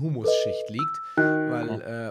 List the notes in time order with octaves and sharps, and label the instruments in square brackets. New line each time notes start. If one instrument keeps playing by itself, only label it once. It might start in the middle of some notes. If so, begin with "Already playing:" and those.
[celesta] A4 B4 D#5
E6
[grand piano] D#3 [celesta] F#4 F#6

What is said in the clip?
Humusschicht liegt, weil ja.